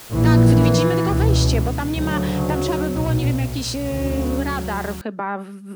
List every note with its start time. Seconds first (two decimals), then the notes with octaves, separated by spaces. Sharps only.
0.12 A#1 A#2 E3
1.05 C#2 B2
1.96 D2 C#3 F#3
2.90 B1 A#2
3.81 D2 C#3 F#3